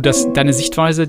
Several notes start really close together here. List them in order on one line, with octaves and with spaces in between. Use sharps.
E4 C5 C#5 C4 B3